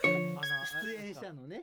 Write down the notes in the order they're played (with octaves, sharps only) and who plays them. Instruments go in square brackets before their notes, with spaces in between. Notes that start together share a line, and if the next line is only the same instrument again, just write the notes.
[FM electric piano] D3 F3 [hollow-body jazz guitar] C#5
[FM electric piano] G#6